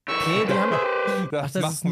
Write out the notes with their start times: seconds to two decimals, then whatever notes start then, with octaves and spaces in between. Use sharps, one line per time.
0.08 C#3 E3 C#6 E6
0.48 C#4 B4 C5
0.71 G#4 E5
0.83 G4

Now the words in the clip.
Nee, die haben, Ach, das ist wir.